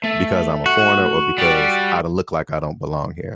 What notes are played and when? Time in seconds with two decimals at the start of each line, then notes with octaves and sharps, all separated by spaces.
0.04 A3
0.66 F#4
1.38 G3 D5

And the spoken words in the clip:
because I'm a foreigner, or because I don't look like I don't belong here.